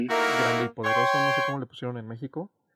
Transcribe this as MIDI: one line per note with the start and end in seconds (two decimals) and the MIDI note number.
0.10 0.63 57
0.10 0.63 58
0.10 0.63 63
0.10 0.63 64
0.10 0.63 66
0.10 0.63 70
0.84 1.49 73
0.84 1.49 79
0.84 1.49 84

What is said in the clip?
Grande y Poderoso, no sé cómo le pusieron en México,